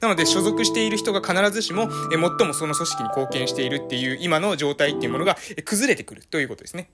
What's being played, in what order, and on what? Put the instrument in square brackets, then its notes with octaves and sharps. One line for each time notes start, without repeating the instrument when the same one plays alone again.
[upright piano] A2 E3 A3 E4 [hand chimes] B5
[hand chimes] D6
[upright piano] D3 B3 E4 [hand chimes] E6
[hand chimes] D6
D6
E6
D6
E6
D6
G5
D5
[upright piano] B2 G3 B3 E4 [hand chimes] B4
[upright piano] G2 E3 B3 G4
[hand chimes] D6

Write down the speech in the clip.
なので、所属している人が必ずしも、え、最もその組織に貢献しているっていう、今の状態っていうものが、え、崩れてくるということですね。